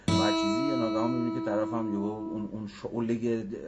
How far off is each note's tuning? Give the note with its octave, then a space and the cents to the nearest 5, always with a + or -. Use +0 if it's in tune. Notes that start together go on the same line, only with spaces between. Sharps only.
E4 -20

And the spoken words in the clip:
و هر چیزی یا ناگهان می‌بینی که طرف هم یهو اون اون شعله